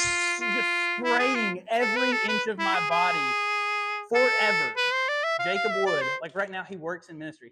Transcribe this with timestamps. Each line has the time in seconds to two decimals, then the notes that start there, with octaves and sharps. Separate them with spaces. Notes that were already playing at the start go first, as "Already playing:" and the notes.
Already playing: F4
0.41 F4
1.04 E4
1.19 G#4
1.35 F4
1.81 A4
1.96 B4
2.12 A4
2.28 B4
2.59 E4
2.75 G#4
2.90 G#4
4.15 A4
4.77 B4
4.93 C5
5.09 D5
5.24 E5
5.39 F5
5.55 F5
5.71 E5
5.86 D5
6.01 C5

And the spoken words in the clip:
just spraying every inch of my body forever. Jacob Wood, like right now he works in ministry.